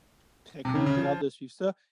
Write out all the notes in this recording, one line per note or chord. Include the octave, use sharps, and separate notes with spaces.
C3
C#3
C#3
F3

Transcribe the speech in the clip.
Très cool, très hâte de suivre ça.